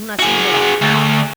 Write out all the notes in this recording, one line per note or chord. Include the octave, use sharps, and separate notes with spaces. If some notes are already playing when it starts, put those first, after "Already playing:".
F#4 G#4
D2